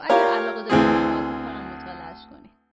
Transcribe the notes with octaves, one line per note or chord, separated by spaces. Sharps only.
F4 G4 A#4 C#5 F5
D2 E3 C4 G#4